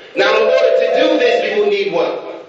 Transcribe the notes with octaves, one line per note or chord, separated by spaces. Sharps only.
C5
D5
E5
C5
B4
B4
F5
F5
F5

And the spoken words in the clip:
Now, in order to do this, we will need what?